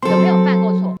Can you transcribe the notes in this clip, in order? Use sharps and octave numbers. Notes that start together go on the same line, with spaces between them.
F#3 C4 A4 C6